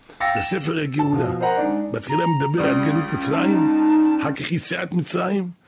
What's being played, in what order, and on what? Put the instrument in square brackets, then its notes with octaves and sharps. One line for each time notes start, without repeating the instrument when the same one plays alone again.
[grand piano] F5 G5 E6 A6 A#6 C#7
E7
A5
B2 F3
A#4 C5 D#5 F#5 A#5
G#3 D4 D#4 D5
[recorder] A#5
[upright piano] C#2 G3 [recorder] D#6
[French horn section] D#4 [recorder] A5